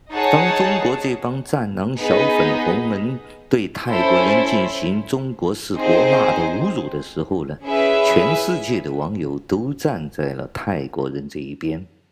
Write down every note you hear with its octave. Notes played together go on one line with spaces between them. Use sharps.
D#4 G#4 C#5 F#5 A5
B3 D#4 G#4 B4 D#5
C#4 E4 A4 C5
C4 D#4 G#4 C5
C#4 E4 G#4 B4 E5